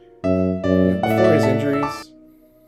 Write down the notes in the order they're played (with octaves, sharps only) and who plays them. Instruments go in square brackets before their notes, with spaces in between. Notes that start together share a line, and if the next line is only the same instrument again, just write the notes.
[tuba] F#2 [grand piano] E5
[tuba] F#2 [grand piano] D5
[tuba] A2 [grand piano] F#5
[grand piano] E5
D5
E5
E5 A5
E6
A5 D6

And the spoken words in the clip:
you know, before his injuries,